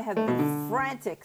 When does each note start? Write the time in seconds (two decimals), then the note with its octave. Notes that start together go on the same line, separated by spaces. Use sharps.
0.17 A3
0.28 B2
0.39 D3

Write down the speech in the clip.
have been frantic,